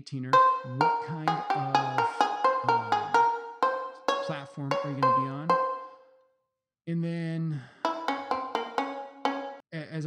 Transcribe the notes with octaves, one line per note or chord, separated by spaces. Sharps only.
C5
A#4
G#4
G4
G#4
A#4
G#4
C5
A#4
G#4
A#4
C5
C#5
C#5
C5
C5
E4
C#4
C4
A#3
C#4
C#4